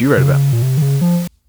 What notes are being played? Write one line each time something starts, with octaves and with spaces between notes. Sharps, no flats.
C3
C#3
A#2
C3
D#3
C#3
F3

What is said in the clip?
you write about